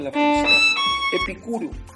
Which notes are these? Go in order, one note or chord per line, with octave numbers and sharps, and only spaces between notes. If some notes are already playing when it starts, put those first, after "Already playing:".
D4
E6
C#6